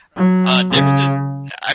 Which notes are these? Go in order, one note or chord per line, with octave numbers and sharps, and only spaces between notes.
F#3
C#3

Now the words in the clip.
uh, there's a. I